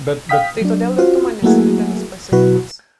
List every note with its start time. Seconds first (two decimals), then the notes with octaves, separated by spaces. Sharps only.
0.29 F5 G5 D#6 B6
0.61 F#3 D4
0.98 C#4 F4 F#4 C5
1.42 F#3 A3 A#3 E4 F#4 G#4
2.32 B2 F#3 E4 F#4 B4